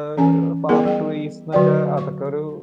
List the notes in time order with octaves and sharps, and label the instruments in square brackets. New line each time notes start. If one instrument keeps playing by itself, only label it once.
[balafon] E3 C#4 G#5
G3 B3 E4 G#4 A#4 C5
G3 G#4 G5
D3 F#3 F#4 D5 G5
C#6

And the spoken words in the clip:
പാർട്ട് വൈസ് എന്നൊക്കെ അതൊക്കെ ഒരു